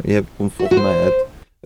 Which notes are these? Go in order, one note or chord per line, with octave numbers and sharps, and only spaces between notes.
F#4
E5
F#4
C5